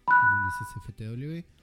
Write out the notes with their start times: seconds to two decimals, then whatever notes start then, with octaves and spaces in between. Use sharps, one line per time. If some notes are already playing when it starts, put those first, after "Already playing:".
0.08 B5 F#6